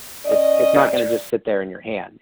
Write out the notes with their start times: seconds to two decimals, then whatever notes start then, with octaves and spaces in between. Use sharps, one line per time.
0.24 C#4 D5 D#5